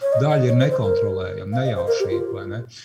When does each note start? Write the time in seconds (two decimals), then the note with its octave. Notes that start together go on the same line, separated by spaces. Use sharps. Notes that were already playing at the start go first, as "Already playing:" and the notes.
0.02 C#5
0.13 D#5
0.30 D#5
0.48 C#5
0.60 C5
0.71 C5
0.83 A#4
1.53 F5
1.65 D#5
1.76 C5
1.87 A#4
2.00 G4
2.11 F4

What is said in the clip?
daļa ir nekontrolējama, nejaušība. Ne?